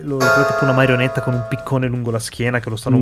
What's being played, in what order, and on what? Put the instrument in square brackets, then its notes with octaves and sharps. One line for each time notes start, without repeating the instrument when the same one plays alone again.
[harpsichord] A3 B3 G#4 C5 C#5 F5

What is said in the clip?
lo ritrova tipo una marionetta con un piccone lungo la schiena che lo stanno Mm.